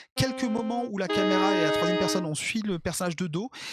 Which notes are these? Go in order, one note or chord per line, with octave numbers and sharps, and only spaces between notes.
C4
D#4 G#4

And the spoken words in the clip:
Quelques moments où la caméra et la troisième personne, on suit le personnage de dos,